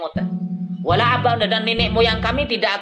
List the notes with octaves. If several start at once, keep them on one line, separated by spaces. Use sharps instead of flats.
F3 F#3 A3
G#2 D3 D#3
F#3
C2 F#2 F3 F#3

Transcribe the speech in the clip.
ngoten. Wala abang dan nenek moyang kami tidak